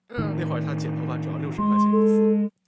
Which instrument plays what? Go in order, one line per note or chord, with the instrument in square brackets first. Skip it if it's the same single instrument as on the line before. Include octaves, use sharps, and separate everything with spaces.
[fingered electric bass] A2 D#3
[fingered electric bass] G#3 [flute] C6
[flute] A4